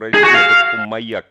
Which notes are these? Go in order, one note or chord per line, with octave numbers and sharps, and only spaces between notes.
G#4
F#4
F5